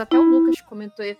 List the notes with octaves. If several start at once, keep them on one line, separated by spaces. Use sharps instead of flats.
E4